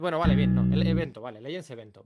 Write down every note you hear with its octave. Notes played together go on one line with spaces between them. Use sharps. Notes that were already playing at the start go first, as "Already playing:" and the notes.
B1